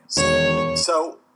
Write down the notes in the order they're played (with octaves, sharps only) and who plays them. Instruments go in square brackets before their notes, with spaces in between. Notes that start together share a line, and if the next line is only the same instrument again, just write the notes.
[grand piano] E1 D#3 [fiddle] C#5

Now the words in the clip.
So, so